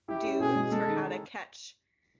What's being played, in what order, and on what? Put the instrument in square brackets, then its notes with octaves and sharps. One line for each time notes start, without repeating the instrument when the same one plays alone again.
[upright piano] E4 [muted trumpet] G4
[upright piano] C#4
[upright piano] B2 [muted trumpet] G#4
[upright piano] G#3
[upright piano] G#3 [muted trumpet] A4
[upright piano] D#3